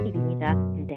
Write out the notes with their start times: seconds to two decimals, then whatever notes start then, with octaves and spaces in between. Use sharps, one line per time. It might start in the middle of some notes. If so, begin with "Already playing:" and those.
Already playing: G#2
0.15 B2
0.46 F#2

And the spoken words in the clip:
divinidad de